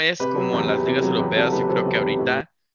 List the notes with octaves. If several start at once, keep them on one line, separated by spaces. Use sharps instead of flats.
C3 G4 B4
F#3
E2
E2 G4 B4
C3
F#3
E2 G4 B4
C3 F#4 A4
F#1 G4 B4
F#3 A4 C5
E2
G4 B4
C3
A2